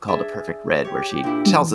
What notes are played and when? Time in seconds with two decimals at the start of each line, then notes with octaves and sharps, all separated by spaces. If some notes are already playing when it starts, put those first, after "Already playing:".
0.08 D4 G#4 E5
0.84 G4 C#5
1.24 A#2 D4 E4